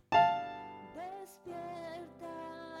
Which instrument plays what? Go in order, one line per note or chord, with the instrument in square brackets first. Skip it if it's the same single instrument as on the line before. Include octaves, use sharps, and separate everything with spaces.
[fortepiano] F5 A5